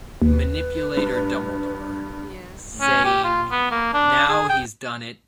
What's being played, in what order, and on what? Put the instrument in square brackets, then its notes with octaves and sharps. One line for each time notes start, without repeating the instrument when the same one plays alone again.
[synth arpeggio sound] D#2 [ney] B4
[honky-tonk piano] G2
[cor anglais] C#4
G4
F4
B3
A#3
D4
G#4
G5